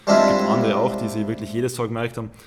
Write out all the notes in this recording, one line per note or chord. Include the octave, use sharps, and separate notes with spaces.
G3 G#3 C4 D4 E4 F4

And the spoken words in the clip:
Es gibt andere auch, die sich wirklich jedes Tor gemerkt haben.